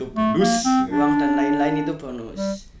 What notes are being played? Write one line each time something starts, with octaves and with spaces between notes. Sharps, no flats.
A3
A#3
C4
D4
G3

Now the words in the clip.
itu bonus. uang dan lain-lain itu bonus.